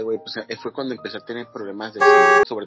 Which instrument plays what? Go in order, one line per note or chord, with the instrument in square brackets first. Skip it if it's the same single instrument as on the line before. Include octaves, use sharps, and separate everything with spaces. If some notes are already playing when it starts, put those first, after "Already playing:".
[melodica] G4 C#5 [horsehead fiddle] G#4